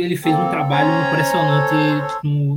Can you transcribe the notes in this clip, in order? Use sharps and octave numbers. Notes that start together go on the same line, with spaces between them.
A#3 C4 A4
C#4 C5 C#5 A#5
A4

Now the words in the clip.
ele fez um trabalho impressionante no,